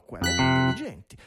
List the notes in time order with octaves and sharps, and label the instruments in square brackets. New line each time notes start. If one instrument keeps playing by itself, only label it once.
[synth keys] F2 F#6 B6
[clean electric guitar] C3